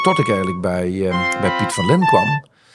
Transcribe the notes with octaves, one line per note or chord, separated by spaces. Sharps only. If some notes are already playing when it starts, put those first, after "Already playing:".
Already playing: C#6
C4 F4 C6
B5
B5
A5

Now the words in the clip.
Tot ik eigenlijk bij, eh, bij Piet van Lin kwam.